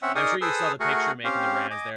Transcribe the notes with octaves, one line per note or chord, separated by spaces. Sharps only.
C4 C#4 E5 F#5
D#4 G#4 A#4 D5 C#6 D#6
G#4 A4 B4 C5 D#6 E6
A3 F#4 G#4 A#4 F#5 C#6
C4 C#4 G4 F5
D#5 G#5 D6